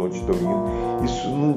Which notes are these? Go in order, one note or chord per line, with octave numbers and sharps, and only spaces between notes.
A#2
E5 F5 B5
B4 F#5